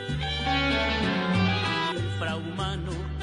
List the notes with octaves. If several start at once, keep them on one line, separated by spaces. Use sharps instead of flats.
G5
C#4
A3
A3
F#2
G4
G#4
E4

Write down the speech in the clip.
Infrahumano,